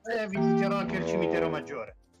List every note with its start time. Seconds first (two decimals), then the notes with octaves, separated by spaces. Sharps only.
0.35 E3 A#3 G4
0.85 E2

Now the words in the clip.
Con... Eh, visiterò anche il cimitero maggiore.